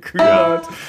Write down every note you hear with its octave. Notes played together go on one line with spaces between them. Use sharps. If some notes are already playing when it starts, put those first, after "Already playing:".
E4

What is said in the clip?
Kühnert. Ja.